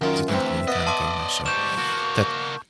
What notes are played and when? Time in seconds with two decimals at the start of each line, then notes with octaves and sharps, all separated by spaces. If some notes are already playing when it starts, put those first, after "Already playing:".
0.01 F#2 D#3 F4
0.28 D2 E3 C4 E5
0.68 B3 D5 D#5
0.87 A5 C6 D6
1.46 G#2 G3 C#6 G6 E7
1.78 A#3 F#4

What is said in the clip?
ezek nem kommunikálnak egymással. Tehát